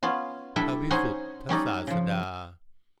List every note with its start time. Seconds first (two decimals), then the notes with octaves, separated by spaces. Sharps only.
0.03 B3 C#4 F4
0.56 G3 D4 E4 A4 E5
0.90 C#4 D#4 C5 F#5 G#5
1.49 G3 C#4 D#4 D5
1.87 C#3 F3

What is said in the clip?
ทวิสุทธศาสดา